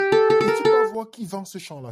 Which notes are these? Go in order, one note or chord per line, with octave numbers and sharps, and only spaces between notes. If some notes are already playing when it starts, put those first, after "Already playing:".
Already playing: G4
A4
A4
A4
A#4
A4